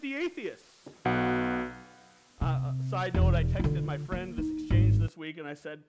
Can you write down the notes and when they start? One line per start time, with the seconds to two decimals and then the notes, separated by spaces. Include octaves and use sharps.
1.05 B1 B2 F#5
2.41 C3
3.14 E1 E2
3.59 D3 F4
4.12 A#3
4.38 D#4
4.70 G#1 G2